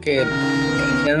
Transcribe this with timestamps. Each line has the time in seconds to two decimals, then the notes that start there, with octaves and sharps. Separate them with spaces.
0.18 D#3 A#4
0.31 C#3
0.43 D#3
0.55 D#3
0.67 B3
0.79 C#4
0.91 B3